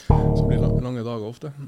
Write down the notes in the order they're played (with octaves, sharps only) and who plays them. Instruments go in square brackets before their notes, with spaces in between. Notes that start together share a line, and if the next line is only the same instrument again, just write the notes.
[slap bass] D1 D#3